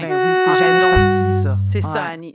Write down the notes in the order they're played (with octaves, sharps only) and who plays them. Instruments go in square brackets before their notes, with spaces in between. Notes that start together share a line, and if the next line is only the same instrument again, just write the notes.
[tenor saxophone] F#4
[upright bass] G2